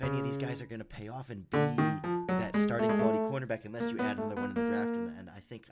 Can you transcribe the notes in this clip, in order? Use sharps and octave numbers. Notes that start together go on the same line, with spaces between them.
C#3
D3
D#3
F3
F#3
G#3
A3
G#3
A3
A#3
B3
A3
B3
A#3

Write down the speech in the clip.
any of these guys are going to pay off and be that starting quality cornerback unless you add another one in the draft. And, and I think